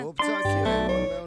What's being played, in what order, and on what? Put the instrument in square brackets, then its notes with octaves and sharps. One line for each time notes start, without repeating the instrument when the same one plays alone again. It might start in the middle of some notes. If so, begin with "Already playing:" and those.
[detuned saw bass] D4 [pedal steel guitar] D5 C6
[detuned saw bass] G2 [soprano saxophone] G4
[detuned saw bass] B1 [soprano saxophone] A3
[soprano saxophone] C#5